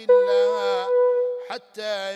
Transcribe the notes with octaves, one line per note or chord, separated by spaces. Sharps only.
B4